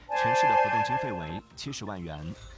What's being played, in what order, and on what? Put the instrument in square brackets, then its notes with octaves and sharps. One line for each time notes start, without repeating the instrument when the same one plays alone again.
[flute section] C5 D5 G#5 A5